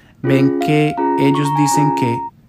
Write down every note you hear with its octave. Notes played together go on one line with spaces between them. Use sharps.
C#4 F4 G#4
F5
C#4 F4 G#4 A#5
C#6
A#5
G#5
A#5
C#4 F4 G#4